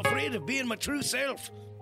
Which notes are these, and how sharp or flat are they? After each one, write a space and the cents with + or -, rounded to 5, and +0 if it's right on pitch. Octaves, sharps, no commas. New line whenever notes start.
G#4 +0 C#5 +0